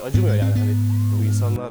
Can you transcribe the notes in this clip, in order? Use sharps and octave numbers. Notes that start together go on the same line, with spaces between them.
G#2 B3
G#3
C4
B3